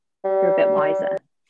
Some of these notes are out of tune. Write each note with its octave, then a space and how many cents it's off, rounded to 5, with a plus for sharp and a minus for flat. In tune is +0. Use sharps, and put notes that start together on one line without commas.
G3 -30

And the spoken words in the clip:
you're a bit wiser.